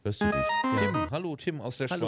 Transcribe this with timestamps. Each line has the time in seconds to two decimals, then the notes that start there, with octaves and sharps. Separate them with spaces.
0.21 G#3
0.32 D#5
0.49 A#5
0.64 C4
0.78 B4
0.94 D#4